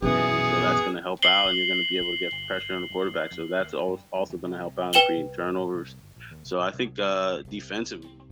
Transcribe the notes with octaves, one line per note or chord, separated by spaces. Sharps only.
F#2 B2 E3 B3 G#4
C7 F#7 G7
B4 G5 E7 F#7 G7